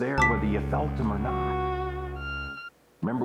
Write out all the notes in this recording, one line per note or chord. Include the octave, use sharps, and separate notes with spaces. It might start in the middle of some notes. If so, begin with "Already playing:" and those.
C#2 A5 D6 B6
F#4
F6